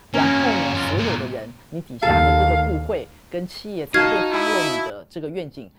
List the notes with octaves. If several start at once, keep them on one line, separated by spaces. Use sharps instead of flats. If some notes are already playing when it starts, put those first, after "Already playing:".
A#3 C#4 F#4
F#2 F4
A#2 G#3
D#2 A4 F5
D#4 F#4 F5 A5 F6 G#6 C7
E4